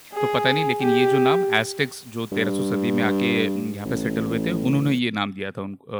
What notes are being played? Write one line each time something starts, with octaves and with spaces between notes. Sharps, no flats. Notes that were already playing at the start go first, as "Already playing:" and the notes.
G#4
G4
G2
A1